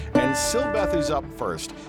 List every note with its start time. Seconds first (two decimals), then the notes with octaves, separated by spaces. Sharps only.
0.15 D4